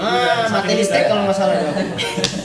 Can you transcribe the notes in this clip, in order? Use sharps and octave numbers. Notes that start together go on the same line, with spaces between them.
G6
D5
A#4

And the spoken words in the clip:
Ah, listrik juga. kalau nggak salah